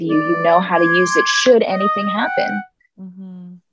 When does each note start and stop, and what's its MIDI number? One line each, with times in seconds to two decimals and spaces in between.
0.10 0.62 74
0.72 1.49 84
0.72 1.44 86
0.72 1.49 92
1.71 2.16 75
1.71 2.12 87
2.17 2.59 78
2.17 2.55 79